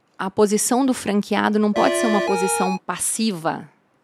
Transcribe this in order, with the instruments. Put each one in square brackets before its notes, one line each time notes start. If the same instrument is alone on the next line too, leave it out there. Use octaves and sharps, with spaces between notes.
[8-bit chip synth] F4 E5 [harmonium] D5
[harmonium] A#4 [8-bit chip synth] G#5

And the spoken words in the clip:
a posição do franqueado não pode ser uma posição passiva.